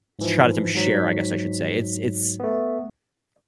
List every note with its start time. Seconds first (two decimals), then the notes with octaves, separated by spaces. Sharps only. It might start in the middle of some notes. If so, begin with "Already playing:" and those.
0.19 G#2 E3 F3
0.75 G#2 F#3 B6
2.40 A3 B3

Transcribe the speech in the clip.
shot attempt share, I guess I should say. It's it's